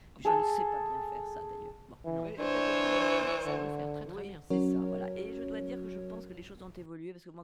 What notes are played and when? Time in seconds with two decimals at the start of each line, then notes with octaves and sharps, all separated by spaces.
0.25 G#4 A4 A5
2.05 E3
2.39 E3 D4 C5 C#5
3.46 D3
4.50 F#3 C#4 F#4 A#4 C#5